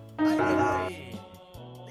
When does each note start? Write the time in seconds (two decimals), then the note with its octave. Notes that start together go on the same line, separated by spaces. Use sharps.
0.19 D#4
0.39 F#2
0.59 F#2